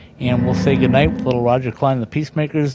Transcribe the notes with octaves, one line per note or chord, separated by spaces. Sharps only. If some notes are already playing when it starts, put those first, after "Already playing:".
D#2 G#2 F#3 A3 B3 C4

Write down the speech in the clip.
And we'll say goodnight with little Roger Clyne, the Peacemakers.